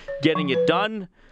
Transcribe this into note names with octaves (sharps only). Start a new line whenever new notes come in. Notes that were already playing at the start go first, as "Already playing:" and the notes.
C#5
F3
B4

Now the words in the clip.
getting it done.